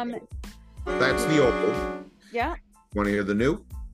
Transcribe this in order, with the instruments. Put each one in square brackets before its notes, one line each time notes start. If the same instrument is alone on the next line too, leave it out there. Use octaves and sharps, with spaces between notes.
[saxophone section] F#3 C#4 D4 F#4 G#4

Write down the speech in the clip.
Um. So that's the old. Yeah. Want to hear the new?